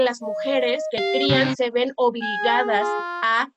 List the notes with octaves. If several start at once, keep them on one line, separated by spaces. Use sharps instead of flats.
D#5
G4 F5
C#3 C4
G#5
G#4
F4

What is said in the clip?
las mujeres que crían se ven obligadas a